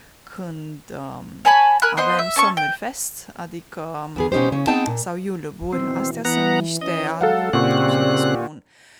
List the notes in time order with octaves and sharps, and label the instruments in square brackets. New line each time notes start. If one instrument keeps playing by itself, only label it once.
[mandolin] C#5 G#5 A5 B5
A#4 G#5 B5 F#6
B3 C5 D#5 C6
E5
C#4 A5 C#6
G5
[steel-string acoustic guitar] E2 B3 G#4
B2 C#4 D#4 G4 C5
C#3 C#4
B3 C4 D#4 G#4 G5 A5
A#2
[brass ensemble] B2 D#3 E3 [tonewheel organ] C4
[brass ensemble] E3 [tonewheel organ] B3 F#5 A#5
[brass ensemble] E3 C#4 [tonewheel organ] D#5
[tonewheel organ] F#3 [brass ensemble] G#3 [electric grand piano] A4 F5 F#5
[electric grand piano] A#2 F#5 C#6 [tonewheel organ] C#3 C4 F#6 [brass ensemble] G4 D5